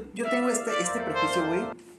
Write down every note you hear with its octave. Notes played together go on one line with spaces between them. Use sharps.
D5 E5 F5
C5 D5 E5
A#4 D5
A4 C5
C5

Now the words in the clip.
Yo, yo tengo este, este prejuicio, güey.